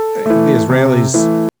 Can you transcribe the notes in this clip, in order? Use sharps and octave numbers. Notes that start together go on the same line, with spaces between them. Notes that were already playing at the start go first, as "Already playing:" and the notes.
Already playing: A4
E3 A3
C3
E3 A3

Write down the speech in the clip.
The Israelis